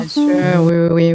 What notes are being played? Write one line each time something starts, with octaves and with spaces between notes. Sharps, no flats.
D4
D3
E3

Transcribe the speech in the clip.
Bien sûr, oui, oui, oui.